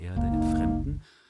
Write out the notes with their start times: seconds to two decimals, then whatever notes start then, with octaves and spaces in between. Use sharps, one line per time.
0.16 F#1 C#2 A#3
0.30 D#4